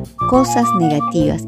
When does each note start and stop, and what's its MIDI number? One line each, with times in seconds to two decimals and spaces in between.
0.19 0.33 86
0.33 0.45 85
0.47 0.59 80
0.63 0.77 86
0.81 0.92 78
1.00 1.09 86
1.15 1.28 72